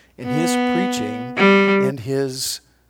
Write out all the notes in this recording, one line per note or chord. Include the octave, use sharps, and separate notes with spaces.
B3
G3